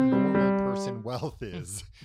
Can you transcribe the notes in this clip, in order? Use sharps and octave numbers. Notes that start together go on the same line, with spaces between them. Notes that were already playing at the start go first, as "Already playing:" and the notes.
Already playing: C4
G3
G3